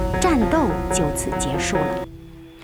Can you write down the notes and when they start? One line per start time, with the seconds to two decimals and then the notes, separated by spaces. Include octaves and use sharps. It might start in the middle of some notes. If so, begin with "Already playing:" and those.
Already playing: F#3
0.14 F#3
0.42 F3
0.70 F#3
0.90 F#3
1.32 F#3
1.54 F3
1.75 F#3